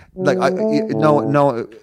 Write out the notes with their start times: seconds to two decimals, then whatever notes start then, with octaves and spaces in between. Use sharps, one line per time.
0.18 F#3
0.59 A3
0.92 A2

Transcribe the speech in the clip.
like I I- no no